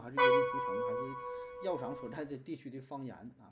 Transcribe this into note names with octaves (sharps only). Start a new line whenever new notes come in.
B4 C#6